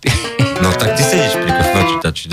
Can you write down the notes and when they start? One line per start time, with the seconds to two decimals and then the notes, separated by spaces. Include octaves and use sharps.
0.09 A#2
0.24 A#3
0.40 C#4
0.56 F#3
0.71 B2
0.87 A3
1.02 C4
1.18 A3
1.34 F3
1.49 C4
1.64 F4
1.80 E3